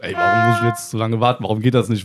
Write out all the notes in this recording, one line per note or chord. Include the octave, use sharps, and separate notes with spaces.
F4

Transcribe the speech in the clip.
ey, warum muss ich jetzt so lange warten, warum geht das nicht?